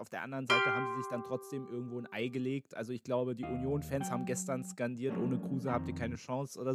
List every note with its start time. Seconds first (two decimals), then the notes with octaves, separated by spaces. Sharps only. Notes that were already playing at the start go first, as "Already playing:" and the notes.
0.50 G4 C6 F6
3.43 D#2 D#5 F5
4.00 F#3 G5
5.09 F3 F#3 A3 A#3 C#4 D4
5.68 F2 D#3 C4 A#5